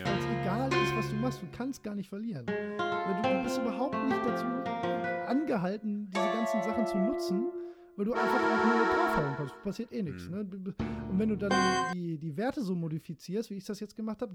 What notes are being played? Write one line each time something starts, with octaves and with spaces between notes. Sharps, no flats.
C#2 F3 A#3
F4 F#4 C5
G#3
F4
A4
C4
F4
A3
G4
F3
A#3
F3
B4
F4 C#5 D5 E5 A5
A3 E4 F#4 A4 A#4
D2 A#2 D3
C4 F#4 C6 G6